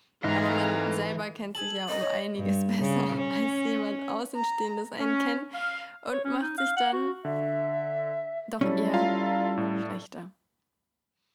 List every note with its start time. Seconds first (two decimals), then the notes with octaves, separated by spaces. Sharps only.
0.24 G#2 E3 A4 D#5 F5 A#5
1.55 G#4 A4 A5 F#7
1.88 A4 A#4 D#5
2.01 C#4 D4 C#5
2.36 G2
2.80 C#3
3.16 C#4
4.36 A#5
5.00 C#4
5.55 F5
6.12 C#5
6.25 C#4
6.42 D#4
6.58 F5
6.77 F#5
6.93 F#4
7.25 D3 E5
8.61 F#3 G3 C#4 E4 A4 D5
8.94 F4 F5 A#5
9.57 A2